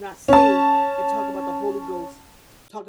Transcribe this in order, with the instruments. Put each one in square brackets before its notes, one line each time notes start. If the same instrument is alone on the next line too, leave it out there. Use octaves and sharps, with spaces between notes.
[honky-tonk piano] C#4 A5